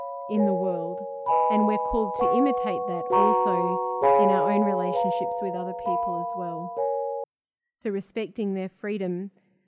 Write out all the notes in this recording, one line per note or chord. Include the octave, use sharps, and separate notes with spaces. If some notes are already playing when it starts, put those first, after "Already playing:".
Already playing: C#5 F5 B5
A#4 C#5 G#5
B4 D#5 G#5 B5
B4 F#5 C#6
F#4 B4 F#5 A#5 C#6
G#4 C#5 F5 G#5 B5
B4 F5 A#5
A#4 F5 B5
A#4 C#5 G#5